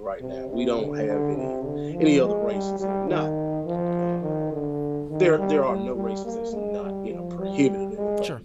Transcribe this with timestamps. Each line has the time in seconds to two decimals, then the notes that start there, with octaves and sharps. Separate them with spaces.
0.21 C3
0.50 C3
0.79 D3
1.07 D3
1.37 C3
1.65 D3
1.93 F3
2.22 G#3
2.51 G3
2.79 G3
3.08 D#3
3.65 F3
4.23 D#3
4.52 D3
5.09 D#3
5.38 G3
5.67 G3
5.95 G3
6.25 A#3
6.53 G#3
6.82 G3
7.10 F3
7.38 G3
7.96 G#3